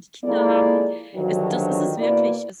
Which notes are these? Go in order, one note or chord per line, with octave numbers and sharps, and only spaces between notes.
F3 G#3 A#3 E4 A4 D5
G2 D3 D#3 F3 F#3
B2 A#3 E4 D5